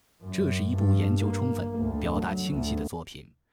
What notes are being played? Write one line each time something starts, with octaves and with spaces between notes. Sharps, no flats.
F#2
G2
A#3
D2
F#3
D2